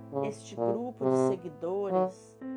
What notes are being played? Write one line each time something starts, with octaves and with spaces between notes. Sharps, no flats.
C#3
A#2
C3
F#3